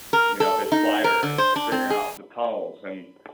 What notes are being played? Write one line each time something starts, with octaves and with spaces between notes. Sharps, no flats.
A#4
A4
D#4
A#4
D3
C5
D4
C4
G#4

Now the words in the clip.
you know, his slider and figuring out the tunnels and